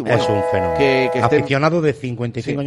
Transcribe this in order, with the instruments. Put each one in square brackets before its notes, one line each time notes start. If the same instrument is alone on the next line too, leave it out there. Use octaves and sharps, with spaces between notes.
[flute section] B4 D#5 E5 G#5